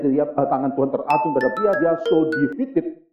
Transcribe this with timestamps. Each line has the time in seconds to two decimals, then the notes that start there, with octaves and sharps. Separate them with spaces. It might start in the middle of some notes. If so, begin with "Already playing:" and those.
1.10 A5
1.41 A6
1.57 E6
1.73 G#6
2.06 A#4
2.32 F#6